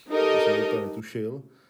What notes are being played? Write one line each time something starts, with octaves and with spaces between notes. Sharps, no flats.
D#4 G4 A4 A#4 D#5